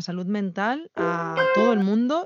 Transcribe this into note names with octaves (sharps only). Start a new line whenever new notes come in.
E4 G4 B4
C5 C6 F6 G6
F#4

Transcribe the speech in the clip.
salud mental a todo el mundo